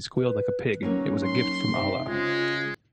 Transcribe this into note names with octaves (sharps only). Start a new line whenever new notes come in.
B4
F#3 A#3 C#4 D#4
C6
C3
C#3 G#3 F4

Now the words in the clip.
squealed like a pig. It was a gift from Allah.